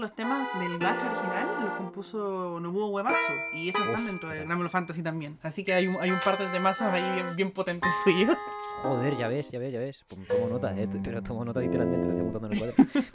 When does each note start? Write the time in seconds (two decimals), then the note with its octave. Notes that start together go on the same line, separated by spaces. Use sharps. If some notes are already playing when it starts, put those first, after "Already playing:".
0.22 G#4 B4 F#5 B5
0.81 F3 A#3 D4 G4 A4 B4
3.09 E4 A#4 E5 D7
3.75 G#4 B5 D#6
5.67 A6 C7
6.07 C5 G5 E6 A6 C7
6.79 C4 B4 G5
7.82 G#4 C6 A6 A#6
8.84 C4 D#4 G4
10.30 G2 G3 B4
11.56 F2 E4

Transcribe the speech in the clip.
los temas del gacha original los compuso Nobuo Uematsu. Y esos están dentro de. Glam Blue Fantasy también. Así que hay un, hay un par de temazos ahí bien, bien potentes suyos. Joder, ya ves, ya ves, ya ves. Tomo nota, eh, pero tomo nota literalmente, lo estoy apuntando en el cuadro.